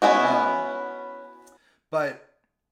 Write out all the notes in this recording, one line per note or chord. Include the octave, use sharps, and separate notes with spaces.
B3 C#4 E4 F#4